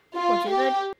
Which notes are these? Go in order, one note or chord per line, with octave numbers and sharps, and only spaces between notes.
F4
G4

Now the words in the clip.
：“我觉得